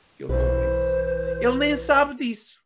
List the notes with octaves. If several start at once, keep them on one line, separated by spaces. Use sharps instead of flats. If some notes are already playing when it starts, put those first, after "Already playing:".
B1 E3 B4 C5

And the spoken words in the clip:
que ele cumprisse. Ele nem sabe disso,